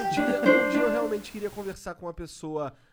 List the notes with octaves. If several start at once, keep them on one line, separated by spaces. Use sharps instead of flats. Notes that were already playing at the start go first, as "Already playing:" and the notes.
Already playing: G4
D4
D4 C5
D4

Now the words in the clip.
Um dia, um dia eu realmente queria conversar com uma pessoa